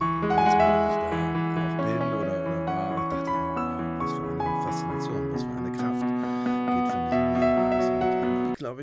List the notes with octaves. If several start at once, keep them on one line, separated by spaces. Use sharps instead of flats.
E3 C#6
G#3
F#5
G#5
G#3 F#5
E5
G#3
G#3
E3
E3
E3
C#4
C#4
C#4
E3
C#4 F#5
E3
C#6
C#4
B5
E3
B3 E6
E3
C#3 C#6
C#3
G#5
E3 B5
E3
C#3
C#3
B2
B2
B3
B2
B3
B3
B3
B3
B2 E5
B2
E5
F#3
E5
F#3
F#3 F#5
B3